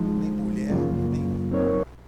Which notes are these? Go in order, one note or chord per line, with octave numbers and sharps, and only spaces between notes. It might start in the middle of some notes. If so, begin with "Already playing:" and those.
Already playing: F3 G#3 D#4
F#2 C#3 F#3 A#3 F4
F#3 C4 D#4 A#4 C#5